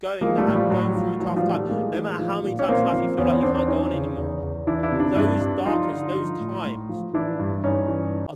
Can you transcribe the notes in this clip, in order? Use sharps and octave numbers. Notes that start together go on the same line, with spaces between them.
F3 G#3 A#3
G3 A3
A2
F3 G3
A2 F#3
F3
E3 F#3
F3 G3
A2
G3 A3
A2 G#3 A#3
E3
F3
A#2
C#4
A#2 A#3 C4
F3
E2 B3 C#4
C4
B3 C#4
E2 C4 D4
C4 D4
E3 C#4 D#4
C#3
E2
E2
E3 D4 E4
D4 E4
C3
D4 E4
G2 D4 E4
G2
F3 D#4 F4
D3
F3
A2
A2
F3
E3 D4 E4
G2
G2 C#4 D#4
E3